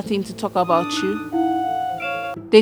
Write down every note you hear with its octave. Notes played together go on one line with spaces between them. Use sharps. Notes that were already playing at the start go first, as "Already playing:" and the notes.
D4 D#6
D#4 F#6
D#4 E4 F5 F#5
F5
C#5 F5 D7 E7